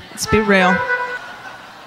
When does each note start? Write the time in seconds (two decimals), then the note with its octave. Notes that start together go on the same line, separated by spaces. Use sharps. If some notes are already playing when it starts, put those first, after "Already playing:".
0.27 A4
0.59 C5
0.68 B4
0.89 B4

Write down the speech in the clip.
Let's be real.